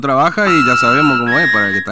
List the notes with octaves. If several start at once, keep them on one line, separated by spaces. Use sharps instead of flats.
E6 F6
G#6 A#6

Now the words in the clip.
trabaja y ya sabemos cómo es para el que está